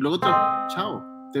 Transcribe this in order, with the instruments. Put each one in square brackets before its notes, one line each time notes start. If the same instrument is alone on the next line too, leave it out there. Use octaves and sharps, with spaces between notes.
[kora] C4 D#5